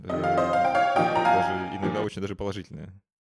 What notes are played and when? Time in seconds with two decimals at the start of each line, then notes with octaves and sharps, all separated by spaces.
0.09 C3 D#3 D#5
0.24 F5
0.38 C5 D#5
0.53 F5
0.65 G5
0.75 C#5 F5
0.96 A#2 F3 D#5 G5
1.16 A#5
1.25 F5 G#5
1.83 A#2 F3